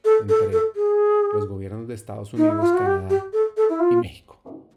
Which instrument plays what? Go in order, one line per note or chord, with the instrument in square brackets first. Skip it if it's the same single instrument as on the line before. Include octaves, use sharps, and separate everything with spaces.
[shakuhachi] A4
A4
A4
G#4
D#4
E4
F4
F#4
G4
G4
A4
A4
E4
F4